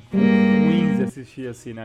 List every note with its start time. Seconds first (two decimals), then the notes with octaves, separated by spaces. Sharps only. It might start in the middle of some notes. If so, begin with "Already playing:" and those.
0.13 G2 G3 G#3 A#3